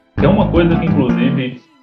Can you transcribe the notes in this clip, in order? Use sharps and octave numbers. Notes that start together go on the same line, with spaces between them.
G1 C2 G2
G#1
G#1
C2 A3
G#2 E3 G3
F3 A#3